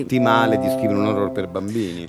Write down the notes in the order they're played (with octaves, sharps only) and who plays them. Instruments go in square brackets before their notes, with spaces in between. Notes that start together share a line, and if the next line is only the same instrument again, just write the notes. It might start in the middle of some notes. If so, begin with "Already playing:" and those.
[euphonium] C3 [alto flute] E5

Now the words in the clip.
ottimale di scrivere un horror per bambini.